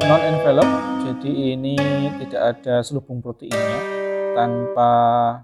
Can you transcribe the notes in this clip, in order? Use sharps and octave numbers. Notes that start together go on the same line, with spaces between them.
E3 D#5
C4 D#4
C#4
G3 D#4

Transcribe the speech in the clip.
non-envelope, jadi ini tidak ada selubung proteinnya tanpa